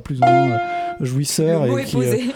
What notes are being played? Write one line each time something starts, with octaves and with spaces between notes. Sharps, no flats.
F4 F5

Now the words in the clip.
plus ou moins euh, jouisseur et qui, posé.